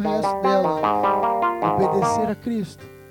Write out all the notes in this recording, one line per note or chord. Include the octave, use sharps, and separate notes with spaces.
D#3
G3
C4
D#3
G#2
G3
A#3
F4
G#2
D#3
A#3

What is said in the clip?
resto dela, obedecer a Cristo,